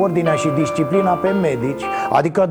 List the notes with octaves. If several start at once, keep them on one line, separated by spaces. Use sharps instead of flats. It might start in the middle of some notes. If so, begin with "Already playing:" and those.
Already playing: A#2 F4
G2 F3 D5
D5
F2 D3 F3 D5
A#4
A2 F3
G4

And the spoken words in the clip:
ordinea și disciplina pe medici Adică,